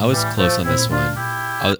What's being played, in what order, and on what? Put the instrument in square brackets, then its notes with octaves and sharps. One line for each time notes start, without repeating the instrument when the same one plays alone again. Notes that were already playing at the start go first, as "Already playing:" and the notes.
Already playing: [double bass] A2
[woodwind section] E3 G3
F3 A3
[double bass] A#2 [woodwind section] C4 E4
[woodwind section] D4 F4
E4 G4